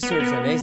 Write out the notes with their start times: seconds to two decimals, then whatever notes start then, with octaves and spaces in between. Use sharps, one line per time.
0.03 B3
0.11 A#4
0.20 B3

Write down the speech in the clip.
Senhor dos Anéis